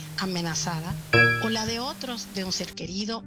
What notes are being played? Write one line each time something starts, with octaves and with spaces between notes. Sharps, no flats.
A#2 E6 G#6 D7